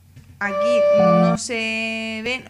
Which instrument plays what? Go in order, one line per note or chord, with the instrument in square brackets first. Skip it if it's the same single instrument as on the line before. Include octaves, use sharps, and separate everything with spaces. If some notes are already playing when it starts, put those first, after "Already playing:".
[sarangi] D5
[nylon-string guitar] F3 F#5